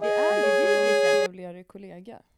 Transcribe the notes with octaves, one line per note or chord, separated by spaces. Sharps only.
G#4 D#5
C#5